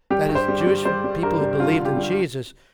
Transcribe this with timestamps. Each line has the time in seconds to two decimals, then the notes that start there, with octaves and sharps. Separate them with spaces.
0.10 G3 G4
0.29 G2
0.35 C5
0.48 G3
0.61 D5
0.67 G3
0.85 G3 C5
1.04 G3
1.23 G2 A#4
1.41 G3
1.60 D3 F4
1.79 D3
1.85 G4
1.97 G3